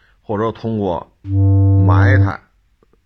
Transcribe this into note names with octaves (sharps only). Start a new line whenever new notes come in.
G2